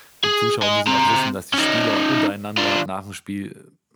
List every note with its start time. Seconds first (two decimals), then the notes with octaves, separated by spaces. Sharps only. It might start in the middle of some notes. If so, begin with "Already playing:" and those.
0.24 G#4
0.62 D#5 G#5
0.87 C4 A#5
1.54 C#4 D#4
2.57 D4 F4